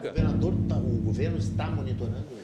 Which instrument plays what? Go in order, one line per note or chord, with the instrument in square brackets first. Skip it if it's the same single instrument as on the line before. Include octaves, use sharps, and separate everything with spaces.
[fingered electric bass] G#1 F#2 A2